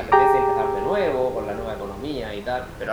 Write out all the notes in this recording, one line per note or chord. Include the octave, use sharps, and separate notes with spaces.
G4 G#4 G5 A#5 D6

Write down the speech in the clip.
apetece empezar de nuevo con la nueva economía y tal, pero